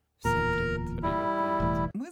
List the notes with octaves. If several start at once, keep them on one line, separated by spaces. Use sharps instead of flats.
D1 E2 A#2 A#4 A#5
G3 E4
E1 A2 E3